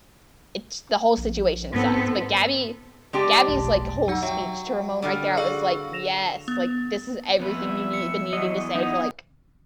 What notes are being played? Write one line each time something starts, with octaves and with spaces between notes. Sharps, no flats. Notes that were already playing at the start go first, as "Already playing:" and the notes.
A#1
G#2 B3 C4 A4
G#3 D4 G4
F1 B1
F#3 D#4 F#5
F#3 E5 G5
D3 G3 F4
F#4 G#4 F5 E6
A#6 E7 F7
B3
F2 B3 B4 E5
C#7
E2 F#3 D#5
B3 D#4 E4 D#6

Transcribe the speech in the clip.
it's the whole situation sucks. But Gabby Gabby's like whole speech to Ramon right there, I was like, yes, like this is everything you need been needing to say for like